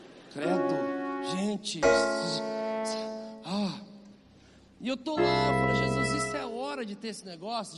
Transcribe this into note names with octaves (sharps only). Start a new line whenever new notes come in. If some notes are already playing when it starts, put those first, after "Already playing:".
C#4 D4 F4 F#4 D#5
A3 C#4 F4 A#4 E5
C2 F4 G#4 C5 E5 B5